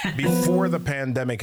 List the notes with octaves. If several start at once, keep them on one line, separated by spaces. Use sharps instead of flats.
F3 B3 B4